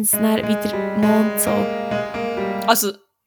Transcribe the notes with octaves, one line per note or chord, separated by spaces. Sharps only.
G#3
G#3
G3
G#3
A#3
G#3
A#3
G3